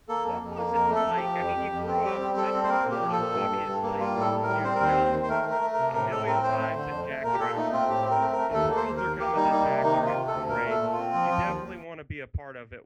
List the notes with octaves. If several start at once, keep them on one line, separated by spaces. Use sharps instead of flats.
A#3 A4
F2
F2
A#3
F2 A#4
A3
A4
F3
G4
F3
F2
F2
F2
C4
G3 G4
C4
G3 A4
C4
C5
A#3 A#4
A#2
G4
F3
A#2 A4
G2
G2
G2
A#3
G3 F4
A2
A4
A2
A#4
G3
C4 C5
A#4
D#2 C5
D#3
D#3
C5
A3 A#4
A3 A#4
A3
A#4
C3
A2 A#4
A2 A4
C4 A#4
A2 C5
A3
D3
F2
A3
A#2 A#4
G4
A#2 A4
A3 D#4
C4 F4
A2 G4
C4
A#4
A3
A#4
A3
D#2 A4
A#3
C5
D#2
A#4
D#2
A#3 G4
G3 D#4
A#3 D#4
C3
D#3 D#4
D#3
F4
C3
A4
D2
A#2 A#4
A3
A4
A#2
F4
C4
F3
F3
D#2